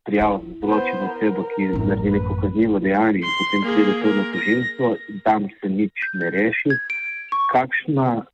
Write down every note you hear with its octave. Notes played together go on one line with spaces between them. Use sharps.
E4
B3 C5
A#4
A1 F#2
B4
C6
A#3 G#4
A#4
A#6
G6
G6
G#6
D7
C#6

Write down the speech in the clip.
prijav za določeno osebo, ki naredi neko kaznivo dejanje in potem pride to na tožilstvo in tam se nič ne reši, kakšna,